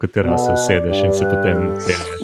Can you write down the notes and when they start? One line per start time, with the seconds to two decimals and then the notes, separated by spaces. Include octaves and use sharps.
0.23 B2 D5
0.37 A4
0.45 B4
0.66 D5
0.88 G2 D5
1.08 D5
1.20 B4
1.51 B4
1.55 A4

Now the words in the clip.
katerega se usedeš in se potem pelješ.